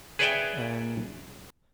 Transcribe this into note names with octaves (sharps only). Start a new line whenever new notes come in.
G#4 B4 C#5 D5 E5 G5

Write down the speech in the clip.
En